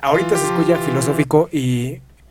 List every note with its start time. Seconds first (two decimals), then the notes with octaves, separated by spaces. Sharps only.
0.14 E3 F4
0.35 G4
0.44 F3 F4
0.75 E3 F4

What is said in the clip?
Ahorita se escucha filosófico y